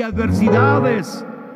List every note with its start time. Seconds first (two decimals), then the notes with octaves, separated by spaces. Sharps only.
0.12 E2
0.24 F#2
0.36 G#2
0.47 A2 G#4 B4
0.79 C#3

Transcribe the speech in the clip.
adversidades